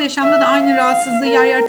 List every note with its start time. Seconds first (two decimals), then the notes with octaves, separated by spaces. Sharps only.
0.22 E5
0.59 F5
1.25 A#4